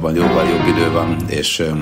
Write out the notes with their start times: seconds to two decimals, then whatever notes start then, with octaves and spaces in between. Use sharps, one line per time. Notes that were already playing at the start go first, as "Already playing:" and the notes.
0.21 B1 G3 F4 F#4
0.60 G#2 C#3 D#4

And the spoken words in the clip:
van, jóval jobb idő van, és